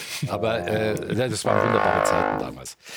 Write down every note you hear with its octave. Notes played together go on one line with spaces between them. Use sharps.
F2
G#1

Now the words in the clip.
Aber äh, das waren wunderbare Zeiten damals.